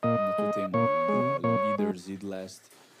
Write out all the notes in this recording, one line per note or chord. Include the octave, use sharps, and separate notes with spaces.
A#2 D#5
G#3
A#2 C#5
G#3
A#2 C#5
G#3